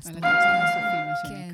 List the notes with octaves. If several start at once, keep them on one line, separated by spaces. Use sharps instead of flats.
F5